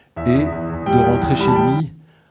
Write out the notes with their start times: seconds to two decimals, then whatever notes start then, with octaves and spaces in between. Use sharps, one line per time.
0.16 E2 E5
0.35 E2
0.52 E2
0.69 E2
0.86 G3 G5
0.98 G5
1.04 E2
1.21 E2
1.39 G3 B5
1.48 A5
1.56 G5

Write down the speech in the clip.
et de rentrer chez lui